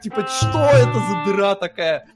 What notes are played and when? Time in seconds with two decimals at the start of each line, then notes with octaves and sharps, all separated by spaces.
0.11 C4
0.42 A2
0.72 B2 D4